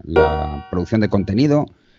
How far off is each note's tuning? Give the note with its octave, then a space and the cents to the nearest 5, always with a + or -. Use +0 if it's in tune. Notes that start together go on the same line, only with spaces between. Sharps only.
F#4 +35 A#4 +20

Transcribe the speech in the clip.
la, producción de contenido,